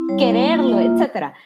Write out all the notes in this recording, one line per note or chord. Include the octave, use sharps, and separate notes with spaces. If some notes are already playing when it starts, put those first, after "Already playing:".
Already playing: C4 E4
G3 C#5
C4 E4
A#3
F4
A#3 E5
F4